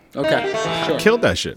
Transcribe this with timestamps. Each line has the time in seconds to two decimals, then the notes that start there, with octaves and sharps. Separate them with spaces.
0.24 D#4
0.34 A#3
0.44 G4
0.54 A3
0.64 E3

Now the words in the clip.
Okay, sure. I killed that shit.